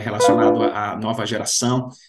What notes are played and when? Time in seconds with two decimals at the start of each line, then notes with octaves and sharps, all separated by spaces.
0.20 B4
0.24 F5
0.29 D4
0.33 F4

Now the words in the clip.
relacionado à nova geração